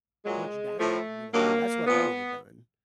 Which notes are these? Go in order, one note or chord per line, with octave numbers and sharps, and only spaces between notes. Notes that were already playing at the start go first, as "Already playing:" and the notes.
A#2 F#3 G#3
A2 F3 A3
G2 D#3 F#3 A#3
A#2 F3 B3